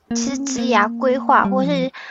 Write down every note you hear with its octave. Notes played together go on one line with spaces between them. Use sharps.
A#3
C4
C#4
C4
A#3
G3
F3